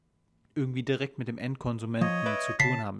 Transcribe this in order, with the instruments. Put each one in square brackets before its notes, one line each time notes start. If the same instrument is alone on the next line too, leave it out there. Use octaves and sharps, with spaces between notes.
[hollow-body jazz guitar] F3 [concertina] C#5 D#5
[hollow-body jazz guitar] B4 D5 E5
[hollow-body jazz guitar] C#3 [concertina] A5 [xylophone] B6 C7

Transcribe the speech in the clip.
irgendwie direkt mit dem Endkonsumenten zu tun haben.